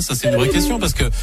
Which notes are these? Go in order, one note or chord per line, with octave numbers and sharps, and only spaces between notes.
D5
C#5
F#4
G4
D4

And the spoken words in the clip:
Ça c'est une vraie question parce que